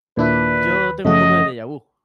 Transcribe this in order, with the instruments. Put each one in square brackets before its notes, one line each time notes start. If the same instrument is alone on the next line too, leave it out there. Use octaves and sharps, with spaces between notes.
[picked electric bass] D#2 [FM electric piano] A#2 D4 E4 [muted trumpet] B4
[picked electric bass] F#1 F3 [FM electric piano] C#3 A3 F#4 [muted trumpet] D#5